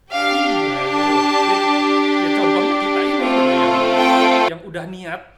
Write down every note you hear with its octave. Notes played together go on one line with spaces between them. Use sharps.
D4 G4 F5
A5
A3 C4 F4 A4
G5